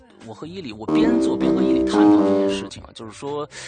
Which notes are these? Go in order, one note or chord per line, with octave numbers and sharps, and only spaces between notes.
D#2
C2
C2
C2
G#2
G2